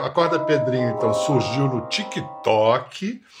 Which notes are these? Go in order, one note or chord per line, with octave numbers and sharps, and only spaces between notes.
D#4 E4
G#3 G4 F#5
A#3 C4 C#4 G5
A#4 F5 D#6
A5 B5